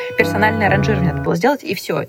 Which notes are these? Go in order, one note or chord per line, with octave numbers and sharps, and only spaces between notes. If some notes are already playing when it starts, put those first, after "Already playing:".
Already playing: B4
G2 E3
E2 C#3 E3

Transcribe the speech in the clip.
персональное ранжирование надо было сделать, и все.